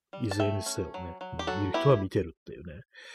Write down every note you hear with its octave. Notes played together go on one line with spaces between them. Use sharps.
G3
A5
A3 E5 G5
C#4
F#3
F#3
G4
F#3 F#4 A4
B3 E4 G4